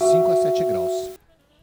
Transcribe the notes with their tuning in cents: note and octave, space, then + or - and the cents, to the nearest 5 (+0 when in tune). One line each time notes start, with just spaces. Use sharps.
F#4 +0 E5 +20